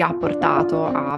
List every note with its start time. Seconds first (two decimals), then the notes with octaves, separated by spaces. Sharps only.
0.10 F4
0.25 D4
0.41 F4
0.57 F4
0.71 D4
0.88 C4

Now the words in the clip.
ha portato a